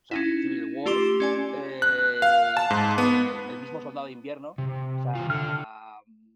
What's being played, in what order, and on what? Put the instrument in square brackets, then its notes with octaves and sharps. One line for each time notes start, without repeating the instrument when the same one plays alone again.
[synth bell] C#4 D#4 E4
A3 F4 G4 C6 D6 E7
C#4 D5 G#5
[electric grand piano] F#6
F5
A5
G#2
B3
[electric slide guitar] C3
D#3 F4
[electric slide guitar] D3 [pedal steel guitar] F6